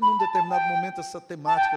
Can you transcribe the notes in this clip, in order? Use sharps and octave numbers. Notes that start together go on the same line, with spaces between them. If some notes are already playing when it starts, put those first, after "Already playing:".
B5
A5
A5
G5
A5
G5